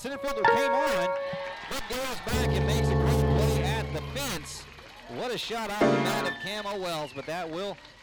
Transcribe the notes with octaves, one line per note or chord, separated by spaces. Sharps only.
C#5
A#4 A5 A#5 F6 G#6
D2 C#3
C#3 G3 A3 A#3 D4 F4
A6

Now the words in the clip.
Center fielder came on, but goes back and makes a great play at the fence. What a shot off the bat of Camo Wells, but that will